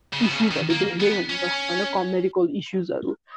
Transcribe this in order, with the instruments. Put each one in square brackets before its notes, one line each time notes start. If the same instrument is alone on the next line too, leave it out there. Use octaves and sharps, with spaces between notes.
[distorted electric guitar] C#3
B2
C#3
D#3
A#3
B3
C#4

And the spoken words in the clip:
इस्युजहरू धेरै हुन्छ होइन? कम मेडिकल इस्युजहरू।